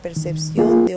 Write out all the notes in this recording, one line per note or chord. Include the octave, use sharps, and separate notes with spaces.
D#3
A#3 F4 G#4